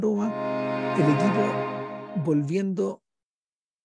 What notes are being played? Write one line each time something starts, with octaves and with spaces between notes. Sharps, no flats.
C3 G#3 D#4 F4